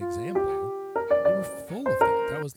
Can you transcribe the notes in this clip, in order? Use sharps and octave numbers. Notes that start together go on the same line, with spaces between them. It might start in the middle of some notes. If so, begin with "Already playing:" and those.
Already playing: F4
G4
A#4
D5
D5
C5
A#4